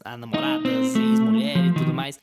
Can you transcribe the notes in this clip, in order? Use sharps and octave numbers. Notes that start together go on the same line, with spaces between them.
D#4
C4
A3
F3
D#3